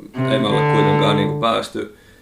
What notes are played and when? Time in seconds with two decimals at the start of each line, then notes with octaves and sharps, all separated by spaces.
0.16 C3
0.50 D3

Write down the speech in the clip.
ei me olla kuitenkaan niin kuin päästy